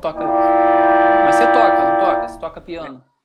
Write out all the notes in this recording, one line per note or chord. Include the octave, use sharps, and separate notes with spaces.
A#3 E4 F4 D5 G5